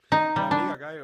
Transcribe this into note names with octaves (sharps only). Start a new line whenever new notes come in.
D#4
G3
D4